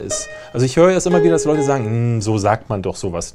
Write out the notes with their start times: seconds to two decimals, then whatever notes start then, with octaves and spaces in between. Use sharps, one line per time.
0.11 D#5
1.11 G#4
1.54 G#4